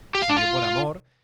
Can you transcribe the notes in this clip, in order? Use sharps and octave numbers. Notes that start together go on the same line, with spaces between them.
G4
F5
D4
F4